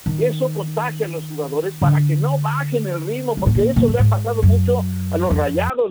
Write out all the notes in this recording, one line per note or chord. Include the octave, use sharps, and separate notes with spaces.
D#3
D3
G#2
A2
A#2
A#2
A2
G#2
F#2
F2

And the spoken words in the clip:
Eso contagia a los jugadores para que no bajen el ritmo, porque eso le ha pasado mucho a los rayados.